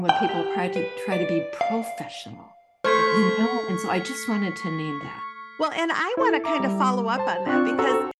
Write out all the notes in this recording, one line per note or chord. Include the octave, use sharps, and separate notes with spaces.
G5
G4
B4
D5
F5
A3 C5 C#6 F6 G#6 B6
E4 A4
E5 A#5 D6
G3
C5 A5
C4 D4 F4 G5 C#6 F#6
F#4 A4 C5 A#5 C#6 E6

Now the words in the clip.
when people try to try to be professional, mm-hmm. you know? And so I just wanted to name that. Well, and I want to kind of follow up on that because